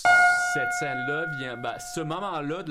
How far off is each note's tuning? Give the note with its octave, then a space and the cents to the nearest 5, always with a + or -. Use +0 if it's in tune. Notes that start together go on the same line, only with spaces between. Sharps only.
F5 +45